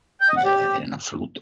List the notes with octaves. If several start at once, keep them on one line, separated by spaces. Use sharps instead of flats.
G5
D#5
F#5
G4